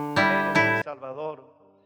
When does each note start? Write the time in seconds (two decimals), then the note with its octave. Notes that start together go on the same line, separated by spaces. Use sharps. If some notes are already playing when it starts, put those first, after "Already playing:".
Already playing: D3
0.16 G3 E4
0.55 A2 E4